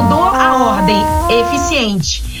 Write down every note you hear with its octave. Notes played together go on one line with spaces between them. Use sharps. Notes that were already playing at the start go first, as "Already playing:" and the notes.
Already playing: A#3
C4
D#4
F4